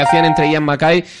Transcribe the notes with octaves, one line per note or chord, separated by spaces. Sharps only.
F5 G5 A#5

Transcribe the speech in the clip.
hacían entre Ian Mackay